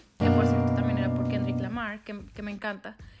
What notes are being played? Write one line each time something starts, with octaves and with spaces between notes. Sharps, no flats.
F#2 B2 A#3 D4